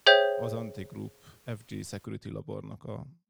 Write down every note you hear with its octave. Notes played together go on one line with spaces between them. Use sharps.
G#4 C5 C#5 E5 G5 G6